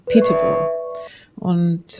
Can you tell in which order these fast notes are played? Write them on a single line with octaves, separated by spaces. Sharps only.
B4 D5 E5 C#6